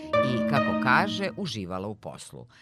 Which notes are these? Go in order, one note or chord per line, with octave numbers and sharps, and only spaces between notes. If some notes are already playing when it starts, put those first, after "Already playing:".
Already playing: D#4
A2 D5
D#4 D#5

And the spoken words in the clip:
i, kako kaže, uživala u poslu.